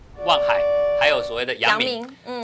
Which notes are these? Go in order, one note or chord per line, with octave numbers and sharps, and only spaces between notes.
F#4 D5